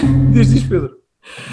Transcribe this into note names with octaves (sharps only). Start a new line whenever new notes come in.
F#1 C3 C4 C#4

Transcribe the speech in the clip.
Diz, diz, Pedro.